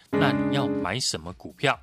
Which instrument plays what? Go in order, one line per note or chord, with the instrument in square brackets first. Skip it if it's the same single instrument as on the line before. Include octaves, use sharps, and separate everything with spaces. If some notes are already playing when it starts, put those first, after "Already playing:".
[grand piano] C#3 G#3 D4